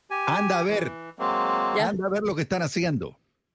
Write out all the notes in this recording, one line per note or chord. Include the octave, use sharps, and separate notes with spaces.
G4 G#5
E3
F#3 G#3 A#3 C4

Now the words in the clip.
anda a ver, Ya. anda a ver lo que están haciendo.